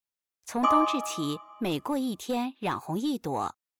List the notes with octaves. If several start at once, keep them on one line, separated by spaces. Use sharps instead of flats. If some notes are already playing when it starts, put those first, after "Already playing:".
D#5 G#5 C6 D6 D#6